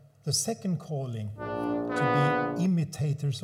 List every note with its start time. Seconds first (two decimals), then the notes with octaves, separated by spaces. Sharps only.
1.38 A#1 D4
1.90 B3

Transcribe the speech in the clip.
the second calling to be imitators